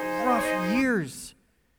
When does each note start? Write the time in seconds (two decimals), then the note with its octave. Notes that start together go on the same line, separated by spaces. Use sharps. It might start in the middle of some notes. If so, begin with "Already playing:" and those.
Already playing: D#4 G#4 C5
0.18 F5
0.26 D#5
0.34 C#5
0.43 D#5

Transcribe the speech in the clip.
rough years.